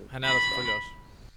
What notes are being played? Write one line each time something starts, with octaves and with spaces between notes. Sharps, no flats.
B5